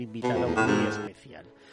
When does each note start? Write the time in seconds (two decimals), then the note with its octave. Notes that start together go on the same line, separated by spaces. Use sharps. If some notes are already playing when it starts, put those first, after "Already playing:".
0.23 B2
0.34 F2
0.45 E2
0.56 A2
0.67 G#2